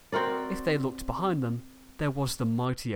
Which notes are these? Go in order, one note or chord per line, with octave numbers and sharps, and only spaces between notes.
C4 F#4 A#4 D5